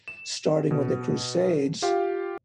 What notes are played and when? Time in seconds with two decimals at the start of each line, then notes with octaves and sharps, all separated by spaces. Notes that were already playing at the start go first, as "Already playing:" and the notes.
0.08 E7
0.71 B2
1.82 F4 G4 F5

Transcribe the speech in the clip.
starting with the Crusades,